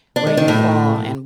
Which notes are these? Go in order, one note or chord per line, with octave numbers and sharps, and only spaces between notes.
D4
G#3
D#3
A2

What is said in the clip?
where you fall and